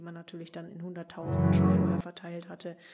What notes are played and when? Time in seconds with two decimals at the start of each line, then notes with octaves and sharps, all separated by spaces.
1.22 F#2 A2 C#3 E3 F#3